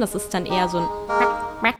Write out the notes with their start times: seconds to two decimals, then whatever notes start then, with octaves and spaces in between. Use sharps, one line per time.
0.11 G#3
0.30 G#3
0.50 D#4 G4
0.69 D#4
0.78 G#4
0.88 G#3
1.08 G#3 A#3 A#4
1.28 D#4
1.47 D#4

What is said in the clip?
Das ist dann eher so ein